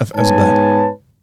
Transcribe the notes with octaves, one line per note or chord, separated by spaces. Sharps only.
G#2 B3 B4 C#5 G#5 A5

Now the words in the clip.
FSB?